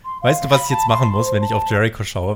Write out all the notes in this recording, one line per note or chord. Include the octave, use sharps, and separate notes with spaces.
C6
F5
B5
A5
C6
C5
A5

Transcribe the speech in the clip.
weißt du, was ich jetzt machen muss, wenn ich auf Jericho schaue?